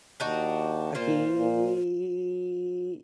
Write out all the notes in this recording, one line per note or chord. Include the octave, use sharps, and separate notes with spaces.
D#2 D4 D#4 F#4
A#2 A#3 F4 C5
A#2